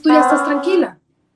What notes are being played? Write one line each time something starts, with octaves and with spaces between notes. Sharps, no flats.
B3
C4
C#4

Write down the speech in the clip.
tú ya estás tranquila.